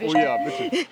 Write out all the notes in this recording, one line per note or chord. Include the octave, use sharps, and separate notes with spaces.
F5